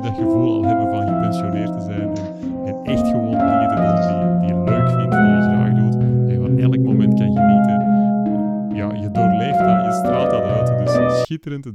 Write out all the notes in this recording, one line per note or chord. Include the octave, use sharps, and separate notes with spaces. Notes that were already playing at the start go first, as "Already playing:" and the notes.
Already playing: C4
E4
C4 F5
F3 E5
D#4
D#4
C4
A#3 D#5
C#4 F5
E5
F5
F3 D#5
F3
B2 E5
G#3 F#5
B2
B2
C3
G#3
G#3 F5
G#3
D#4
D#4
F#3 F5
F5
F#3 E5
B3 D5
D#5
D5
B2 D#5
D5
B3 D#5